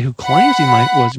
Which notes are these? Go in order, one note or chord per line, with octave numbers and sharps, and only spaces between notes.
F#5 B5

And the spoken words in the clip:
who claims he might, was